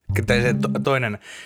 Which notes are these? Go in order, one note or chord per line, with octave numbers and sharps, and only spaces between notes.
G2
D1 G#3
C#3 G3 G#3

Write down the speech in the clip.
Kyllä se toinen,